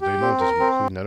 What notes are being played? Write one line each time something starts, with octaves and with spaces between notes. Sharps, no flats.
G4
C4
A#4
C4